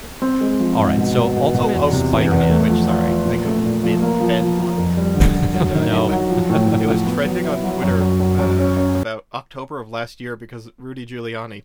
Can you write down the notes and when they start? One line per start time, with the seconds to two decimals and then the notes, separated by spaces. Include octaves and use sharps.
0.22 C4
0.41 G#3
0.60 F3
0.79 G#2
0.98 B2
1.17 B2
1.36 B2
1.55 B2
1.74 E2
1.93 C3
2.13 E3
2.32 E2
2.50 A3
2.69 F3
2.89 F4
3.07 F3
3.25 A#2
3.45 A3
3.64 A#2
3.84 F3
4.02 A#3
4.20 F3
4.41 F3
4.59 F3
4.78 F2
4.97 G3
5.15 D3
5.35 D3
5.54 F#3
5.73 D#3
5.93 F#3
6.11 F#3
6.30 F3
6.50 A2
6.68 A2
6.87 F3
7.06 B3
7.25 F#3
7.44 E4
7.64 F#3
7.82 F#2
8.01 F#2
8.20 F#2
8.39 F#2
8.59 C#4
8.77 C#4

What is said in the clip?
Yeah. All right. So Oh, Ultimate oh, speaking Spider-Man. which, sorry, I googled Bin Ben Laden. And, uh, No. it, it was trending on Twitter uh, about October of last year because Rudy Giuliani